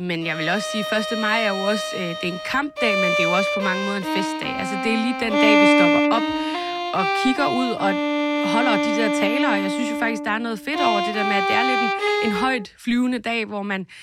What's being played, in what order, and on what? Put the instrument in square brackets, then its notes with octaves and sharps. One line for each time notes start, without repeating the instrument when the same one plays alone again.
[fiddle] D#5
D5
C5
D#4
C4
D4
D#4
F4
G4
F4
D4
F4
G4
G#4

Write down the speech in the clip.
Men jeg vil også sige, at 1. maj er jo også øh, det er en kampdag, men det er jo også på mange måder en festdag. Altså, det er lige den dag, vi stopper op og kigger ud, og holder de der taler, og jeg synes jo faktisk, der er noget fedt over det der med, at det er lidt en, en højt flyvende dag, hvor man